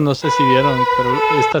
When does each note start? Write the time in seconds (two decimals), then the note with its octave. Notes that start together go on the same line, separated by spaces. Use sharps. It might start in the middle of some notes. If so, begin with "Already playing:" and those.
0.23 B4
1.14 A4